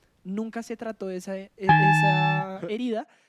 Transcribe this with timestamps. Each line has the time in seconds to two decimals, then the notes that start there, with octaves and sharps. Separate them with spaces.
1.69 D#3 G#5 A5